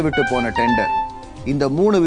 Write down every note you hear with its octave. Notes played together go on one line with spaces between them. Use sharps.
F#5
G5
G5
A#5
A5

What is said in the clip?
விட்டு போன டெண்டர் இந்த மூணு